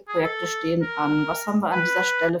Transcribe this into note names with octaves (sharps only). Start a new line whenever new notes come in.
G#4
A4
A#4
B4